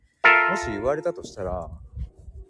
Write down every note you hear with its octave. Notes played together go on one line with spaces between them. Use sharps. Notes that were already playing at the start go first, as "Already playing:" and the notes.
F4 A4 A#4 E5